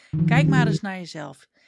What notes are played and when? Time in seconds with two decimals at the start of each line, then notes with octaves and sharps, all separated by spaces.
0.13 D#3
0.19 F3
0.37 D#3
0.48 G3
0.55 F3